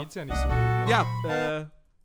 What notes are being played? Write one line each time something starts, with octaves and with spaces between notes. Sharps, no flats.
C2 A#3 D4 D#5 F#5
A#2 F#3 F#4 A4
C5 C#6
B5
B3 F5 A5